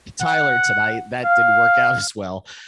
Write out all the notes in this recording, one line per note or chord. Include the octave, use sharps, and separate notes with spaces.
F#5
F5